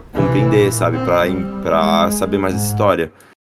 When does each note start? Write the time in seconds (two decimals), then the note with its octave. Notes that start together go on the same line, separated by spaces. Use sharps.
0.14 C3 E3
0.52 A#2
0.93 C4
1.25 G3
1.73 G#3
2.51 G#2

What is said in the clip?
compreender, sabe? Pra saber mais dessa história.